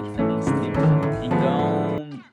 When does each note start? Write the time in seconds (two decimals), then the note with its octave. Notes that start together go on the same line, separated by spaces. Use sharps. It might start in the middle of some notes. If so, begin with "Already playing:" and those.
Already playing: G#2
0.19 E3 A3 C#4
0.47 G#2 C#3
0.74 D3 E3 A3 C#4
0.83 D#3
0.91 D3
1.03 A2 D3
1.31 D#3 F3 G#3 B3
1.59 A2 E3